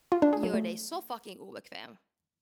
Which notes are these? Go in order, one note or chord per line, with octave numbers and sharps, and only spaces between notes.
F4
D4
G#4
F#3
A3